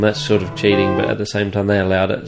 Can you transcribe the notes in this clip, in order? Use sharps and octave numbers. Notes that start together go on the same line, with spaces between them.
D3 B3
G#1 F#2 A2
E4
G4 C5
G#5 C#6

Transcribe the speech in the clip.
That's sort of cheating, but at the same time, they allowed it.